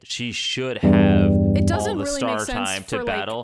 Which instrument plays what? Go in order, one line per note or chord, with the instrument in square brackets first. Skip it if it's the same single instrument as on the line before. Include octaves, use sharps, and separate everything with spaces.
[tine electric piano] E2 G2 G3